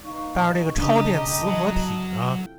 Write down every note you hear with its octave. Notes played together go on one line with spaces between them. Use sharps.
D#4 F5 C#6
C#3 D4 G4 D#5 A5 A#5 D#6
F#3